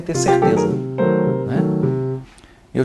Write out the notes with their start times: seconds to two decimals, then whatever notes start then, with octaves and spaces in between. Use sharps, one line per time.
0.14 C3 F4
0.28 F4 G4
0.42 D#3 F#3 A3 G4 A4
0.56 G#4 A#4
0.70 C3
0.98 D#3 F#3 A3 A#4 C5
1.26 C3
1.54 D#3 F#3 A3
1.83 C3